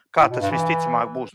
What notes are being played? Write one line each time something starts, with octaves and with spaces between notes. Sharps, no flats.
A2
B2
G2
E3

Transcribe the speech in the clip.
kā tas visticamāk būs